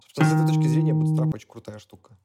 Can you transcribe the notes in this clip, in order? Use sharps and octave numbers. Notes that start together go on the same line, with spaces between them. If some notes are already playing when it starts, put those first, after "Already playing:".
D#3